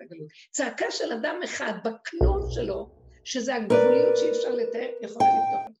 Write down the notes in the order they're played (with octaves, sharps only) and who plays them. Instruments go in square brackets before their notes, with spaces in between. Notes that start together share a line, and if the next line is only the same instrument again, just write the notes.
[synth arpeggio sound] B1
[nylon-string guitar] A#4 B4 D5
G5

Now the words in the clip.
הגלות. צעקה של אדם אחד בכלום שלו, שזה הגבוליות שאי אפשר לתאר, יכולה לפתוח את